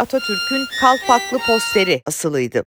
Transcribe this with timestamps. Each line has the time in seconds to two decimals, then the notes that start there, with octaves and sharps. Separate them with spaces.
0.19 F6
0.72 A6 A#6
1.04 G4 B6
1.38 A#5 F6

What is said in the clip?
Atatürk'ün kalpaklı posteri asılıydı.